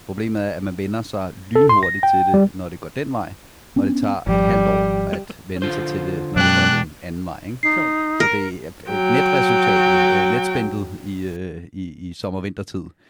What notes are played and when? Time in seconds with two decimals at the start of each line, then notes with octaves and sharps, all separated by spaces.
1.56 A4
1.69 C6
1.83 A#6
2.03 G5
2.34 G3
3.76 B3 C#4 D4
4.27 G#1 F3 G3
5.62 D3 F4 C5
6.36 F#2 B2 G#3 D4 G5 F#6
7.63 D#4 C7
8.20 A#4
8.91 F#3 G5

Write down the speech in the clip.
Problemet er, at man vender sig lynhurtigt til det, når det går den vej, og det tager et halvt år at vende sig til det, når det går den anden vej. Ikke? Jo. Så det er øh, netresultatet, øh, netspændet i, øh, i, i sommer-vintertid,